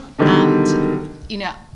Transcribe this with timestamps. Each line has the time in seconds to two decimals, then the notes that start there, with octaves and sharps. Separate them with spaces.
0.18 B2 D3 D#3 F#3 G3